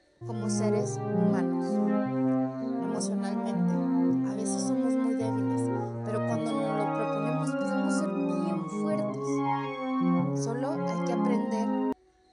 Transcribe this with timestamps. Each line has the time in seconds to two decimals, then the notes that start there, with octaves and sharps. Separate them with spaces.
0.21 A#2 F4
0.39 G#3
0.58 A#2
0.66 G#4
0.76 C#3 G4
0.95 G#3
1.13 F3
1.31 C4
1.50 C4
1.68 G#3
1.87 C4
2.05 C3
2.24 C3
2.42 C3
2.61 A#3
2.79 F3
2.98 G3
3.16 A#3
3.35 A#3
3.54 F3
3.72 C4
3.91 C4
4.09 C3
4.28 G3
4.46 C3
4.54 C#5
4.65 C4 C5
4.83 C4
5.01 C4
5.20 A#2 A#4
5.38 A#2
5.56 A#2
5.70 G4
5.75 A#2 G#4
5.94 A#2
6.03 D#5
6.13 A#2
6.30 D#3 C#6
6.49 C#4
6.68 D#3
6.86 C#4 D#6
7.05 C#4
7.23 C#4
7.42 C4 F6
7.60 G3
7.79 G3
7.90 F6
7.97 F3 D#6
8.15 C#4
8.34 F3
8.48 C6
8.53 D#3 C#6
8.71 G#3
8.90 C3
9.08 C#3 C6
9.20 C#6
9.26 C#4 C6
9.38 G#5
9.45 C#3 A#5
9.64 C4 C#6
9.82 C4
10.00 F3
10.19 C#3
10.38 C#3
10.56 C#4
10.74 F3 C6
10.93 F3
11.12 G#3
11.19 G#5
11.30 C4 A#5
11.49 G#3
11.67 C4